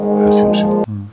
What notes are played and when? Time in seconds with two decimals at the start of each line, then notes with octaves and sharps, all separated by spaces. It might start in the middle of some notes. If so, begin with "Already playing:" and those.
Already playing: G#2 D#3 G#3
0.12 G#4
0.45 A#2 F3 G#3